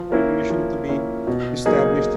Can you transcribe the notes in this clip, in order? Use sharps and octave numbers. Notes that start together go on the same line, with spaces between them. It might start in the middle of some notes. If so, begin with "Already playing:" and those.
Already playing: F3
A#3 C#4 E4
F3
A#3 C#4 E4
B2
F#3 A#3 D#4 G#4